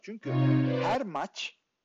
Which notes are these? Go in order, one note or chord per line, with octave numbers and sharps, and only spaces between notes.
C3 D#4 F4 C#5
B4 C5 D5